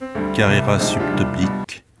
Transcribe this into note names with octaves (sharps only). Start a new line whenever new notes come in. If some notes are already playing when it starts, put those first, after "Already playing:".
Already playing: C4
D2 D3 G3
C2 C3 G3
D2 C3 F3 G#3 C4 D#4
D#4 G4
D4 F4
C2 C3 G3
B2 G3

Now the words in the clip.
Carrera Subtoblique,